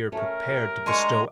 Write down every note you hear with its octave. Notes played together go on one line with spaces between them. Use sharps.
A3 C#4 A#4
G4
G#3 D4 G#5 A#5 C6 C#6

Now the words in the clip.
are prepared to bestow